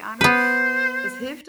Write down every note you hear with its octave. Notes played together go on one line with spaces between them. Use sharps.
B3 B4 C5